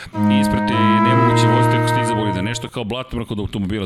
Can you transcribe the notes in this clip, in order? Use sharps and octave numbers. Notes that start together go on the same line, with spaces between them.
G#2 D#4
G#2 E4
A#2
D#4